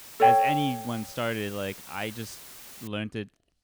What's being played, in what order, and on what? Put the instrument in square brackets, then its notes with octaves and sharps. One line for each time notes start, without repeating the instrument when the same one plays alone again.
[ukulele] A4 C#5 G5